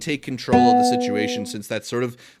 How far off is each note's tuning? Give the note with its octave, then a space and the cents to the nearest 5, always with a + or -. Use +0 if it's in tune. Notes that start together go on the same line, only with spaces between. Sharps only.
B3 +0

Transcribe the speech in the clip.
take control of the situation since that sort of